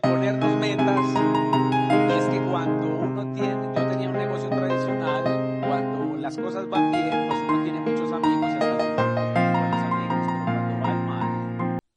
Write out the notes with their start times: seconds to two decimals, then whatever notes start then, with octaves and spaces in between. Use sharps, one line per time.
0.03 C3 D#5
0.41 D#3 G#3 G#5
0.78 C3 G#5
0.97 C6
1.15 D#3 G#3 A#5
1.35 A#5
1.53 C3 A#5
1.72 G#5
1.90 D#3 G#3 F5
2.09 C5
2.28 C3
2.65 D#3 G#3
3.02 C3
3.39 G#3 C4
3.76 C3 D#5
4.14 G#3 C4
4.51 C3 D#5
4.70 C5
4.88 G#3 C4 C5
5.07 C5
5.25 C3 D#5
5.63 G#3 C4 F5
6.00 D#3
6.38 A#3
6.75 D#3 G#5
6.93 F5
7.12 A#3 G#5
7.31 A#5
7.49 D#3 C6
7.86 A#3
8.23 D#3 A#5
8.42 F5
8.61 A#3 D#5
8.79 D#5
8.98 A#2 C5
9.17 D#5
9.35 F3 C4 F5
9.54 A#5
9.72 A#2 A#5
9.91 C6
10.10 F3 C4 A#5
10.28 A#5
10.47 A#2 F5
10.84 F3 C4 A#5
11.21 A#2 A#5
11.59 F3 C4 C6